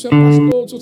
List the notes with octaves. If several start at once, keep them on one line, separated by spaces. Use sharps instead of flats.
D3